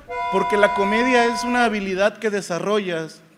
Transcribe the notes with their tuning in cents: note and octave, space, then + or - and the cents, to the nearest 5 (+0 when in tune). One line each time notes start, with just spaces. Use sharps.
B4 +0 F5 +0